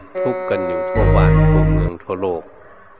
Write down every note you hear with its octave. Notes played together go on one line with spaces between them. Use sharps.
F#3
G1 D#3 B6